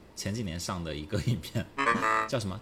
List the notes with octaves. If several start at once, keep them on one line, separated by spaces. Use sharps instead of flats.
C#3
A#2
F#2
A2